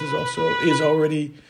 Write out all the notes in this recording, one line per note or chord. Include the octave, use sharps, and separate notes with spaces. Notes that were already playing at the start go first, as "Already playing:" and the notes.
Already playing: B4
B4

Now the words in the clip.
is also is already